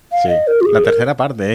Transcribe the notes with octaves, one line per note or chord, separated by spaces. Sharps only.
F5
D#5
A#4
F4
G#4
A#4